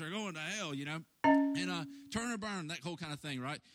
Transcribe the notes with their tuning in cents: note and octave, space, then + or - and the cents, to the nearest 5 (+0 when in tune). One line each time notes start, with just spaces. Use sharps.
C#4 +15 D#5 -5 A5 -5